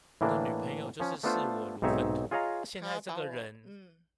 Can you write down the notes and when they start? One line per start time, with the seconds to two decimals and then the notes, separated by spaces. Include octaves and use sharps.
0.21 A2 E3 A#3 D4
1.00 F3 C#4
1.24 A3 B3 D4 F4 A4 C5
1.82 B1 G#2 C4 D#4 C#5 E5
2.31 F4 G#4 C#5 D#5 F5 A#5